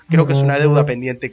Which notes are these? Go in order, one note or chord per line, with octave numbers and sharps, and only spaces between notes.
E3
D3
C#3
D3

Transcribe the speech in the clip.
creo que es una deuda pendiente